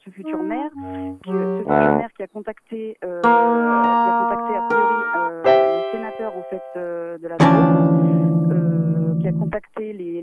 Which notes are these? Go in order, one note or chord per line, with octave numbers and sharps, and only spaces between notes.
D#4
F#2 C#4
F#3 G4
D2 B4 E5 F#5
A#3
A#5
A#4
G4 C5 E5 G5
D2 E3 F3 C#4 D4